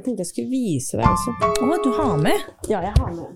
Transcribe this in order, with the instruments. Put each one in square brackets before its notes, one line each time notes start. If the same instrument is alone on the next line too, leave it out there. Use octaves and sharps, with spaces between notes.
[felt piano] A5 C6 D6
[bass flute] G#4 [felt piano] E5 C#6